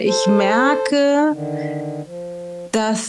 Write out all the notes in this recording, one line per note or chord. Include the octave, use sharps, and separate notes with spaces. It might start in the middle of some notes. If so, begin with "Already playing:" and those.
A4 C5
D3 D#3
F3